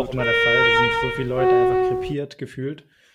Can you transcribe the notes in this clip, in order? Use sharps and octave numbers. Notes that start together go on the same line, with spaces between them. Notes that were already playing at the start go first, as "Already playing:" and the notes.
A#4
F#4